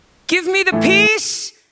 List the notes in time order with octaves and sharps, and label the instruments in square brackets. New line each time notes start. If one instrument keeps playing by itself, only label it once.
[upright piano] A2 E3 A3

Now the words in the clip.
Give me the peace,